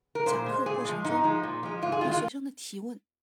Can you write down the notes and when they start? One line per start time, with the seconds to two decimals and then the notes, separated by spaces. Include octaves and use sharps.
0.15 A#4
0.26 A#2 C5
0.46 G#3
0.66 A#2 G#4
0.85 F3 G#3
1.05 G#2 D#4
1.24 F3 G#3
1.43 A#2
1.63 F3 G#3
1.82 G#2 F4
1.92 G#4
2.01 D#3 G#3 F4
2.11 F4